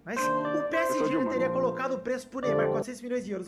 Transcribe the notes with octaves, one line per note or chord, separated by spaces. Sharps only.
C3 D#3 A#3 D4 C5
D5
C5
A#1 A#2 F3
F2 D3 G3 C4 G4 D5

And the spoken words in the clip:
Mas o PSG humano. teria colocado o preço pro Neymar, 400 milhões de euros.